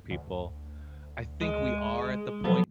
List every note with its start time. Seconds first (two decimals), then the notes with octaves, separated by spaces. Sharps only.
0.11 D2
1.41 G#3
2.44 F3 F#3 B3 A4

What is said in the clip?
people. I think we are at the point